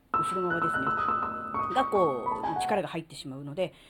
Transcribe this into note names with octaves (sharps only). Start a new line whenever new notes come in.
E6
F#6
E6
F#6
E6
D#6
E6
E6
C#6
D#6
C#6
C#6
B5
A5
G#5
F#5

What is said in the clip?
後ろ側ですね。がこう、力が入ってしまうので、